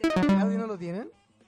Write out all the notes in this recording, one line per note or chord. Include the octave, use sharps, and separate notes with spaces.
E4
D#4
F#3
D4
G3